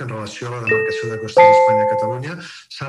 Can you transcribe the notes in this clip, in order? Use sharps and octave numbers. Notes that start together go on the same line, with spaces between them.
A4 A#6 E7
C5 A5 C7